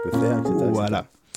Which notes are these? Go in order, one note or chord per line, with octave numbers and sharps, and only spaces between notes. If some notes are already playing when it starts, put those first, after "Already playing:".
Already playing: A#4
A#2 A#3 C#4
F#3 C#4 G#4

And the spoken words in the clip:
peux faire, etc. etc.